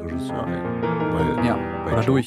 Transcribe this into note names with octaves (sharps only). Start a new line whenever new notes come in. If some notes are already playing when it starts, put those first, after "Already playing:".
Already playing: G#3
C3
F2
F3
A#2
E3 A#4
A4
G#2 A#4
B2 A#4
E2
G3
G3
F#3 D5